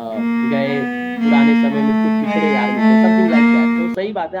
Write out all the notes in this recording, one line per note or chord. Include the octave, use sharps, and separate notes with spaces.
A#3
B3
A#3
A3
G#3
A3
A#3